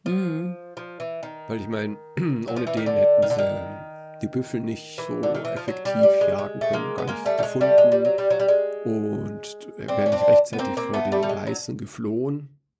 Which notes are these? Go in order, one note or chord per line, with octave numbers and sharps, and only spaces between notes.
F3
F3
E3
D#3
F#3
F3
E3
D#3
D3
D#3
D3
D#3
E3
D3
D#3
E3
F3
F#3
G3
G3
G#3
G#3
A3
G#3 A#3
B3
G#3 A#3
G3 A3
G3
G#3
G3 A3
G#3
G3
F#3
G3
F#3
G3
G#3
C4 D4
C#4
C4 D4
B3
A#3 C4
A#3 C4
A3 B3
G3 A3
G3
G#3
F#3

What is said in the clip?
mhm. Weil ich meine, ohne den hätten sie die Büffel nicht so effektiv jagen können, gar nicht gefunden und wären nicht rechtzeitig vor den Weißen geflohen,